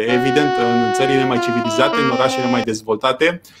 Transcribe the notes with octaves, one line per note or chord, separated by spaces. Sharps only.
C#4 F#4
F4
E4
A#3
C4
C4